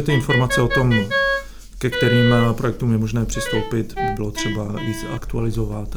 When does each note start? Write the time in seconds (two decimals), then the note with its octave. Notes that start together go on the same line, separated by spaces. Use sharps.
0.09 E4
0.29 B4
0.50 C#5
0.70 C#5
0.91 B4
1.10 C#5
1.92 B4
3.35 C#5
3.45 B4
3.55 A4
3.96 G4
4.36 E4
4.77 E4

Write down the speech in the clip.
ty informace o tom, ke kterým eh, projektům je možné přistoupit, by bylo třeba víc aktualizovat